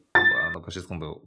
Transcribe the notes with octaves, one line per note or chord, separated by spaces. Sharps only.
A6